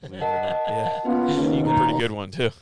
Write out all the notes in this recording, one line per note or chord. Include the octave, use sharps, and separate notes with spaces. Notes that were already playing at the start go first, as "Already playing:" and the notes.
A#4 D#5 F#5 A5
A#3 B3 C#4 F4 B4
D#2
A#5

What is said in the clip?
Believe it or not, yeah, a pretty good one too.